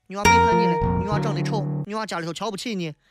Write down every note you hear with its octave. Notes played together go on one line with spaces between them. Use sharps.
F2 A#4
F3
F1 A#1 F2
D3 D#3 F#3